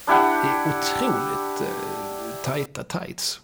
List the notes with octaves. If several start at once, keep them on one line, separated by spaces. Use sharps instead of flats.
D4 E4 G4 F#5